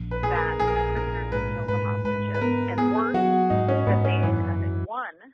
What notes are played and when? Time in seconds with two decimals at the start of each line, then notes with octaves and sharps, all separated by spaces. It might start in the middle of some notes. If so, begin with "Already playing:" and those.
Already playing: A#1
0.11 B4
0.23 A#2 G#4
0.35 A#4
0.60 A#1 G#4
0.67 A#4
0.76 G#4
0.96 A#2 A#4
1.32 G#2 B4
1.68 G#2 B4
2.04 G#2 B4
2.34 B4
2.41 B3 A#4
2.78 B3 G#4
3.14 F#3 F#4
3.50 G#2 D#4
3.68 C#4
3.87 G#2 B3
4.05 C#4
4.23 F#2 E3
4.59 F#3